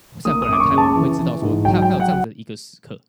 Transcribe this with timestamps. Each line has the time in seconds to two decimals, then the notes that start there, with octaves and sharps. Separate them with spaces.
0.25 A#3 D#6
0.42 D#6
0.48 F#2 D6
0.60 C#6
0.72 C#3
0.78 A5
0.95 E3
1.18 E3
1.42 G#2
1.65 F#3 G5
1.82 G5
1.88 F#3
2.00 F#5